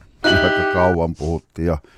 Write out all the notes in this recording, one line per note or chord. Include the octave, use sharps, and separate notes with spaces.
D#4 E4 G4 F#6 F#7